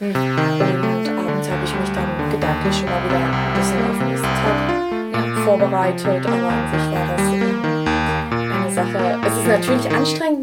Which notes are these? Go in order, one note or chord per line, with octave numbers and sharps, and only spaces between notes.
C3
D#3
C3
A3
D4
D3
D2
G3
D#2
D3
D#2
G3
C2
C3
C2
G3
A#3
C3
C2
D4
F4
A3
A#2
A3
C3
F3
C3
A#3
D#2
D#3
D#2
G3
A#3
D#3
D#2
A#3
A#2
G3
A#2
A#3
A2
F3
A2
D#3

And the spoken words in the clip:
Mhm. Und abends habe ich mich dann gedanklich schon mal wieder ein bisschen auf den nächsten Tag vorbereitet. Aber an sich war das ähm, eine Sache. Es ist natürlich anstrengend,